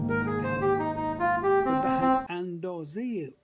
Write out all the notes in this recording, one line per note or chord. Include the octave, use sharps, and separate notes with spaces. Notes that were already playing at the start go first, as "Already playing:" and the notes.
Already playing: G#2 D#3 A#3
A#4
G#4
C5
G4
D#4
D#4
F4
G4
C4
C4
C4